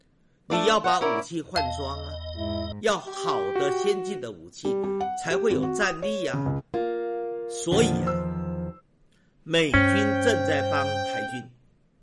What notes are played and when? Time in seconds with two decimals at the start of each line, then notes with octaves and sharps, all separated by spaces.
0.50 A3 D4 D5
0.84 D#5 F#5
1.01 C#4 E4 A#4 D5
1.56 E2 D#5 F5 A5
2.37 G#2 E4
3.07 G4
3.55 F#4
4.65 G3
4.83 G3
5.01 F#5
5.31 G4
5.50 G#1
5.63 F#4
5.82 D#6
6.02 C#5
6.33 C#3
6.46 C#2
6.74 A#3 F4
7.71 E2 A#2 D3 D#3 F3
8.06 C5 E6
9.74 G2 C#4 C5 G5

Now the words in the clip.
你要把武器换装啊！要好的先进的武器才会有战力呀，所以啊，美军正在帮台军